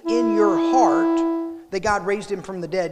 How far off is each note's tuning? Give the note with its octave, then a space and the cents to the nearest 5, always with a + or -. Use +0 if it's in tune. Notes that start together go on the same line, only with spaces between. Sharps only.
E4 +10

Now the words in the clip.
in your heart that God raised him from the dead,